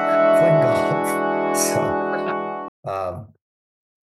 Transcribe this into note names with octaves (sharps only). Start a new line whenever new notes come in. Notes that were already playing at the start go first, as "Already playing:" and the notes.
Already playing: E3 G#3 D4 F#4 E5